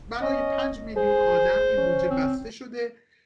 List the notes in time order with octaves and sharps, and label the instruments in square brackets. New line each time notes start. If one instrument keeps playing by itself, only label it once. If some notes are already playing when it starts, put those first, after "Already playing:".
[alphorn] C#4 [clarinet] D#5
[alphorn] G#4 [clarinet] C5
[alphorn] C#4
[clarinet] C4